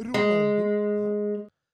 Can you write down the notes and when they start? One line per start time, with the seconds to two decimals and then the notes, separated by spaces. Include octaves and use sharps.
0.14 G#3